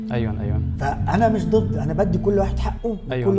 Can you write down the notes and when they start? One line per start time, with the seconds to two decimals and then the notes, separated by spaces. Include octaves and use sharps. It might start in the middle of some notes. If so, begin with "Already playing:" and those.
Already playing: A3
0.17 E1
0.45 E2 C3
0.72 A1
1.00 G2 D3
1.28 A1 B3
1.41 A3
1.55 G2 D3 G3
1.69 A3
1.83 B1
2.11 A2
2.38 B1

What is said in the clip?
أيوه أيوه. فأنا مش ضد أنا بدي كل واحد حقه وكل أيوة.